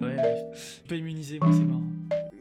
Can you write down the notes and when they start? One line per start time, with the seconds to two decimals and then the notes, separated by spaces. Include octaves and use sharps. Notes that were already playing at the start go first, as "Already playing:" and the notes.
Already playing: E3 A#3 C#4
0.18 E5
0.23 A#4 D5
1.42 E3 G3 D4
2.11 D5